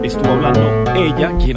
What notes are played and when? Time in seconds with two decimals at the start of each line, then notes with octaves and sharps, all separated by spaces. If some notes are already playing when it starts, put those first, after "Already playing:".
Already playing: A3 B3 C4
0.13 G#3
0.24 B2
0.34 B3
0.45 B3
0.54 A2 A3
0.86 B2
1.17 F3